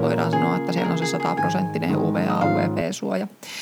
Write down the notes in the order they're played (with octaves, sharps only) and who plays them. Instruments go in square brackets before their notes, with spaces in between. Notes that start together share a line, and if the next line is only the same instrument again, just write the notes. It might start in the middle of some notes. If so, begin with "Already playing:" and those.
Already playing: [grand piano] A#2 A#3 C#4 [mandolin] A#4
[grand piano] C#3 A#3 F4 [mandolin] G#4
[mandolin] A#4
[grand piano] C#3 A#3 F4 [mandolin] G#4
[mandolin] G#4
G#4
[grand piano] G#2 D#3 G#3 [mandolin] G#5
[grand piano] G#2 D#3 G#3
[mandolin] D#5
[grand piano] G#2 D#3 C#4 F4 [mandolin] F5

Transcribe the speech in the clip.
voidaan sanoa, että siellä on se 100 prosenttinen UVA-UVP-suoja.